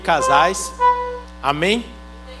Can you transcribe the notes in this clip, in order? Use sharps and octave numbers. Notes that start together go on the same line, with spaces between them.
C5
B4